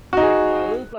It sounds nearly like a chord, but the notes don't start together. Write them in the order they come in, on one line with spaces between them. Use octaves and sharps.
F#4 D#4 G#4